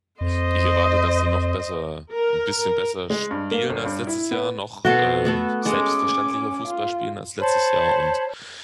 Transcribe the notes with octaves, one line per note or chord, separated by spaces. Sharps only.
F2 C5 D#5
A#4
G#3
G2
A#3
G1
G2
E4
B3
B2 F#4 A4 C6
A3 B3 A4
G#3 C#4 A4 D#5 D6
G#5
F4
C5 C#5 A5 B5